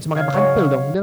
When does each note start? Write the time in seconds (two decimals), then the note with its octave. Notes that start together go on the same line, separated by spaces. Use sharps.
0.15 C#3 F5 G#6
0.34 F#3 G#3 C#5